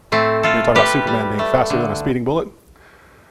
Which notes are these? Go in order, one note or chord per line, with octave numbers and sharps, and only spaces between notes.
A2 A3 C4
A2 F4 A4
G3 G4 B4
G3
A3
D3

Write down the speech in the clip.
You know, talk about Superman being faster than a speeding bullet.